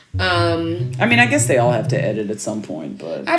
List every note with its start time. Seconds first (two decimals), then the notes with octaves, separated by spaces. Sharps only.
0.14 F#2
0.35 G#2
0.79 B2
1.11 A#2
1.38 A#2
1.44 B2
1.66 D#3
1.87 B2